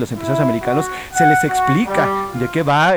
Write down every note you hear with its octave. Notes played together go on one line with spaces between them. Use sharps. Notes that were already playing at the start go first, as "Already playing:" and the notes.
E4
F#4
F#5
F#4
G3
F4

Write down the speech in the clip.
los empresarios americanos, se les explica de qué va